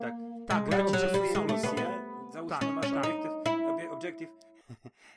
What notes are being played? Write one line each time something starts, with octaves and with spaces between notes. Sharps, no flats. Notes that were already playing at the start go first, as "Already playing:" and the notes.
Already playing: A#3
G#3
G3
F#3
G3
G#3
A3
B3
B3
C#4
C#4
D#4
E4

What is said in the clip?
tak, tak bo te obiektywy są losowe. Załóżmy, tak, masz tak. obiektyw, obie, obiektyw e,